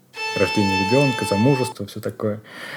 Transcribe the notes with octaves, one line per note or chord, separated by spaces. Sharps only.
A4 A5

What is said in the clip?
рождение ребенка, замужество, все такое.